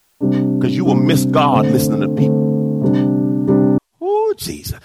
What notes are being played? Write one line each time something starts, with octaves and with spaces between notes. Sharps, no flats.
C3 G3 D4
C3 G3 D4
D3 A3 C4
D3 A3 C4
C3 G3 D4
C3 G3 D4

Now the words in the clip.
Because you will miss God listening to people. Oh, Jesus.